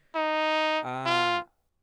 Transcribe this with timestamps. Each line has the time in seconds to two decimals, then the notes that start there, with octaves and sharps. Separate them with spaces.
0.15 D#4
1.06 F4